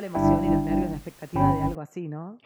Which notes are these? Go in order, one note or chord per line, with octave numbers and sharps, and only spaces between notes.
G1 G3 D4 E4 G5
G1 C#4 G5 B5